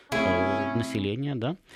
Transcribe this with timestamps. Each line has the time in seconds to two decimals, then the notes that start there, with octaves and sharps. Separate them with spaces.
0.12 C3 A3 C#4 E4 G#4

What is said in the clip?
э, населения, да.